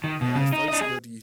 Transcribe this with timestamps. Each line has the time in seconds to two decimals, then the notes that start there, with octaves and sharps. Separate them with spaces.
0.04 D#3
0.21 B2
0.35 C#3
0.53 D#4
0.68 D4 D#5
0.81 G#4